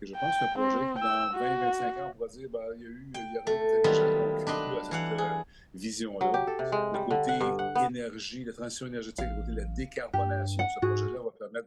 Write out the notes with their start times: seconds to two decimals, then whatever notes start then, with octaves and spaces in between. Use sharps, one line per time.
0.17 G5
0.59 C4
0.99 G5 E6
1.34 F#4
3.14 G5
3.47 A3
3.84 D#3 F#3 G3 B3 F4
4.47 D4 B4 D#5 C6
4.91 E3 F5 F#5
5.18 G#4
6.21 F#3
6.34 G4
6.47 A4
6.59 C3
6.72 G#3
6.94 G3
7.11 D3
7.29 F#5
7.41 G2
7.59 F#5
7.75 B3
9.18 A1 F5
10.14 G2 G4
10.59 F#5
10.82 G#2 F#4 G#4